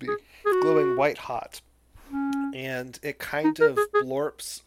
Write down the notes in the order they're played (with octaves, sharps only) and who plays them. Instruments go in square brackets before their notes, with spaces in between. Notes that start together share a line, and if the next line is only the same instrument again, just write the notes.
[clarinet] G#4
G#4
F#4
C#4
D#4
A#4
G#4
G#4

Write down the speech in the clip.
me, glowing white hot, and it kind of blorps